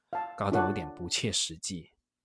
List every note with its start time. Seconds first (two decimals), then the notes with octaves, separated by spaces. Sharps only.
0.13 F5 A5
0.52 D4 F4 A4 C#5 D5 F#5